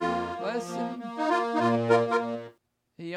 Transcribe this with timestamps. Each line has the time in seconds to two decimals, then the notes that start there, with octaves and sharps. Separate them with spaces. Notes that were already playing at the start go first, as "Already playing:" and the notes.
Already playing: F2 F4
0.08 A#3
0.39 F3
0.68 A#3
0.99 A#3
1.17 D#4
1.29 A#3 F4
1.55 D#4
1.59 A#2 F4
1.90 A#3 F4 A#4
2.11 F4 A#4
2.20 A#2